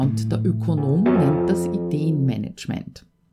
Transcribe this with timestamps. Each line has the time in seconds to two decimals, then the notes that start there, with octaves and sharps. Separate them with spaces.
0.02 A2
0.77 E2
1.06 F#2
1.14 F2